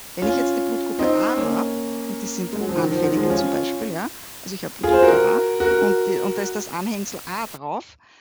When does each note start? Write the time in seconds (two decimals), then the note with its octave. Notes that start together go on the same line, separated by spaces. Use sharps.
0.22 C#4 F4
0.99 C4 D#4
1.37 A#3 C#4
2.53 G#3
2.60 F#3
2.69 F3
2.76 D#3 F#3
2.92 F3
3.04 D#3 F#3
3.17 F3 G#3
3.30 C#4 F4
4.83 F4 G#4
4.93 C5
5.03 F#4 A#4
5.60 F#4 A#4